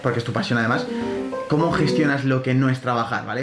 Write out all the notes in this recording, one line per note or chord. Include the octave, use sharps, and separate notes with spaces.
B3
A#3
C2
C4
C5
B5
F#3
B3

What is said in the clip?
Porque es tu pasión además. ¿cómo gestionas lo que no es trabajar, ¿vale?